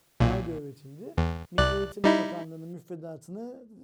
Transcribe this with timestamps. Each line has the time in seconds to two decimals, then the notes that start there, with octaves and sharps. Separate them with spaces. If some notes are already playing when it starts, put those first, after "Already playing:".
0.20 B1 A#2
1.18 E2
1.58 C2 D5 F#6
2.04 G3 D#4 E4